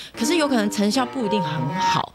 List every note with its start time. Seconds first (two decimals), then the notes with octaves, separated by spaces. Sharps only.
0.14 A2
0.20 G2
0.94 A#2
1.19 C3
1.44 D#3
1.69 F#3